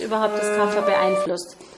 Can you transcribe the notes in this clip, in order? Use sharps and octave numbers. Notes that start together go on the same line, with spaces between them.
G#3
D5